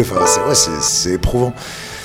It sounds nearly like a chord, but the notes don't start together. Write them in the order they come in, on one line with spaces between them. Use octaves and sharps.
D5 A4 B4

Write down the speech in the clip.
Enfin, c'est ouais, c'est éprouvant.